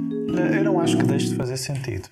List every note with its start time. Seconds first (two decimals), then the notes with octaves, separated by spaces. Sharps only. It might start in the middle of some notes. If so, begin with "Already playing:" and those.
Already playing: E3 A#3 C#4
0.11 G#4
0.29 D#4
0.35 D#3 A#3 C#4 E4
0.47 D#4
0.59 E4
0.70 F#4
0.82 A#2 F#3 B3 D#4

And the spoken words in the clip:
Eu não acho que deixe de fazer sentido.